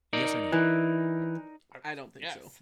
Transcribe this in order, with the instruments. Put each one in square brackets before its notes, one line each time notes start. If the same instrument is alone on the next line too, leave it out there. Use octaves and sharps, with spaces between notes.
[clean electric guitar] D#4 A#4 D5
[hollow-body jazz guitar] E3